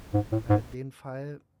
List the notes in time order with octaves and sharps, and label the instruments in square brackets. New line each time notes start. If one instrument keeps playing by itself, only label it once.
[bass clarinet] G#2
A2
G#2